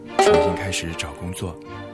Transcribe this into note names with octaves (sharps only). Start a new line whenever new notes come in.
G4
G#3
D4